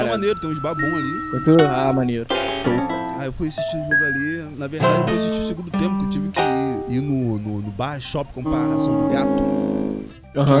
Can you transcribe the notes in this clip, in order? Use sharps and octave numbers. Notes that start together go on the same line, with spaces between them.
E6
D#4 A#6
F#4
C#4 F4 G4 B4 C5
G#4
F2 G3 C#4 A#4
C#4
E4 C5
E5
G#6
B2 D#3 F#3 E4 C5
A3 D#5
G3
G4 D#5 F#5 G#5 A#5
D#3 C#4
G#1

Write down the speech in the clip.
tira maneiro, tem uns bar bom ali. Ah, maneiro. Show. Aí eu fui assistir o jogo ali. Na verdade, eu fui assistir o segundo tempo, que eu tive que ir, ir no, no, no bar shop comprar a ração do gato. Tinha Aham.